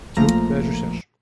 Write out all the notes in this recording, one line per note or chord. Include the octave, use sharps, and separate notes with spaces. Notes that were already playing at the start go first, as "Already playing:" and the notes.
A#1 F3 A3 A#3 A#5